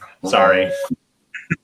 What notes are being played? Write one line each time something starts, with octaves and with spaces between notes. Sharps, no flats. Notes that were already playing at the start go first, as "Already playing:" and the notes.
C#5